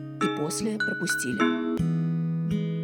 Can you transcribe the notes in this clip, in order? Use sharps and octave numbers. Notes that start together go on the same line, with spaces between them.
D#4 G#4 E6
F#6
F#6
B3 E4 G#4 E6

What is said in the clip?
И после пропустили.